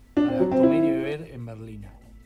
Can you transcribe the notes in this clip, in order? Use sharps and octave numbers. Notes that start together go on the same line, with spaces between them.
D4
C4
F#3
C4
E4